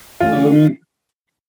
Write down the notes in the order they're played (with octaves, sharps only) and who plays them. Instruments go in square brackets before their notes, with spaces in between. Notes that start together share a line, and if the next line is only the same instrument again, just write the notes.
[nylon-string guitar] E3 A3 C#4 F#4 A4 [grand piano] F4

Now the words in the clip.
Ähm,